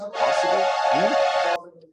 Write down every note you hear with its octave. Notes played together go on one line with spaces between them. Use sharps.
C#5 D#5 F5 F#5 G#5 A5